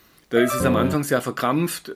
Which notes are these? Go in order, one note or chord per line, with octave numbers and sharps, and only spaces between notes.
D#5 E5
D5 D6 E6
F#2 D3 C5